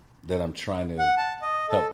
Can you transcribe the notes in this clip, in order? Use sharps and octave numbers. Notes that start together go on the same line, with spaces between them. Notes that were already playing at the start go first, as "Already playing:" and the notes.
F#5
A5
D#5
A4